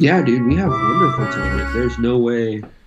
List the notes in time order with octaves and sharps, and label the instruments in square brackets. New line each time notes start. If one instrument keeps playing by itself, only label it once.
[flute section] C#4
[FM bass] E2
[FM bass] C3 [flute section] E4 D6
[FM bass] C3 [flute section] C#4 F#6
[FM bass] C2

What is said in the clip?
Yeah, dude, we have wonderful Perfect timing. choice. There's no way